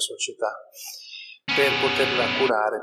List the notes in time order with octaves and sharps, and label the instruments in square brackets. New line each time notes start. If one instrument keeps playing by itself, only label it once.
[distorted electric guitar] B3 C#4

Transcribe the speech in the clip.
società, per poterla curare,